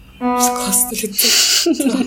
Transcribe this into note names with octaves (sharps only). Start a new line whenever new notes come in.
B3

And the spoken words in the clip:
Согласна ли ты?